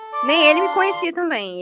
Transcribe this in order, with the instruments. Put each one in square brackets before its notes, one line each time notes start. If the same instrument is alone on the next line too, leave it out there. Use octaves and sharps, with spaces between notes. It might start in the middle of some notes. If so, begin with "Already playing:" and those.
Already playing: [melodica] A4
[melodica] D5 [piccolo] D6
[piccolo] A#5
[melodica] F4 [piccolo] C6
[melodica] D4
A4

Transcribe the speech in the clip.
nem ele me conhecia também.